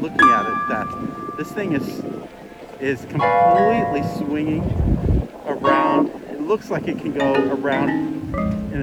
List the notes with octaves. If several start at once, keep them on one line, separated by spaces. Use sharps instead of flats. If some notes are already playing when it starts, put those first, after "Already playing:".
D6 G#6
B4 D5 F5 G#5 B5 C#6
B5 G#6 A#6
D#4 F4 C#5 D#5 A#5 C#6
C#4 G#4 D#5
C4 C#4 G4 G#4 B4
D#3 E4 D#5
C4 C#4 D#4
F3 G#3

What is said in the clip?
looking at it that this thing is is completely swinging around. It looks like it can go around in